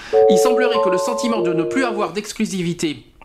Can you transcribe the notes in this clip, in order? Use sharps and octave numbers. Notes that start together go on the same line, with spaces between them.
A4 C#5 F#5
C#5 A5 C6
F4 A#4 D#5